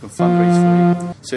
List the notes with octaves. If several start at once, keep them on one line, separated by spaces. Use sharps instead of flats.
F3